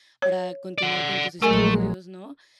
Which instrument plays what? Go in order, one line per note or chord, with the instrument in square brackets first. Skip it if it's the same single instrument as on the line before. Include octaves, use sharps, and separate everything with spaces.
[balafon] C#5
[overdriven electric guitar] D5 F#5
[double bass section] A#1 F#3 G#3 [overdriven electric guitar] A3 [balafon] A#4 G#5